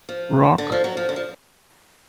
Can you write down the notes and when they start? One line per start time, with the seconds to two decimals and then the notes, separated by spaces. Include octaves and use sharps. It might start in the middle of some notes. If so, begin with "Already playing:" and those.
0.09 F3
0.58 D3
0.72 F3
0.84 F#3
0.97 F3
1.09 D3
1.16 F3